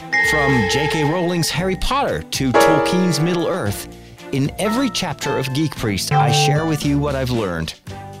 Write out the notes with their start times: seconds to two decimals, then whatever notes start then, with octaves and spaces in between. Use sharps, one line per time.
0.13 A4 A#4 G#5 A#6 C7
2.54 E4 G#4 A#4 C#5 D5 E5
4.65 E5 A#5
5.23 C5 A5
6.11 D3 G4 C5 G5
6.55 D5 F#5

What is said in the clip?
from J.K. Rowling's Harry Potter to Tolkien's Middle Earth, in every chapter of Geek Priest, I share with you what I've learned.